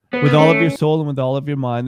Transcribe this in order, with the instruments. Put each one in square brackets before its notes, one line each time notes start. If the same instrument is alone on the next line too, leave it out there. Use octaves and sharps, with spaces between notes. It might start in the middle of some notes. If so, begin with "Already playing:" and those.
[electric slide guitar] B3 [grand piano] B4
[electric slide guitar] A3 [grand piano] C#4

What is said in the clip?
with all of your soul and with all of your mind.